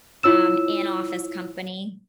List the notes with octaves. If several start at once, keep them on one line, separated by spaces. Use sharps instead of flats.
E4 F4 C#5 E6 E7